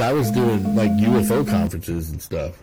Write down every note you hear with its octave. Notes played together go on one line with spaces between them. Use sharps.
G#3
A3
G#3
G#3
G#3
G#3